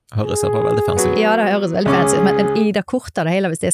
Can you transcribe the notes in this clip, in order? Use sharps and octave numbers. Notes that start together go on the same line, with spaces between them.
G#4
F#3 B3
C#2 C#4 G#4 D6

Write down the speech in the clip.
Høres iallfall veldig fancy ut. Ja, det høres veldig fancy ut, men i det korte av det hele, hvis jeg